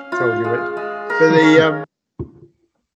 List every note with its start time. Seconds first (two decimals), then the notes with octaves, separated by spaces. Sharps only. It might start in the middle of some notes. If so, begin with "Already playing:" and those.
Already playing: C#4 F5
0.12 F4
0.44 G#3
0.77 G#3
1.10 A#4
1.42 C#4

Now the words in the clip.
told you it. But the um, the-